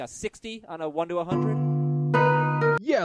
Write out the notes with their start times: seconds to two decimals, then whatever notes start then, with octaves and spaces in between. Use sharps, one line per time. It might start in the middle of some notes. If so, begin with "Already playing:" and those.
1.31 D3 B3 F4
2.14 D#4 B4
2.61 A#4